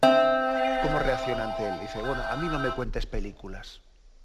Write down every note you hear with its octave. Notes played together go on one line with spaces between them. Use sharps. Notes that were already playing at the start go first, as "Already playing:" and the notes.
C4 E5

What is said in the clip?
¿cómo reacciona ante él? Dice, bueno, a mí no me cuentes películas.